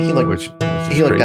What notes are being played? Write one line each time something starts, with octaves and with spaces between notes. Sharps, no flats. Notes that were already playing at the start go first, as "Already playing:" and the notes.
Already playing: E3
E3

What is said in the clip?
He looked which was he looked crazy.